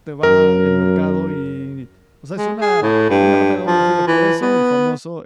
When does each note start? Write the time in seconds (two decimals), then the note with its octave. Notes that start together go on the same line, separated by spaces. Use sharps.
0.23 F#2 A#4
2.37 G#3
2.62 G#4
2.82 A2
3.10 G2
3.67 F3
4.08 E3
4.42 B3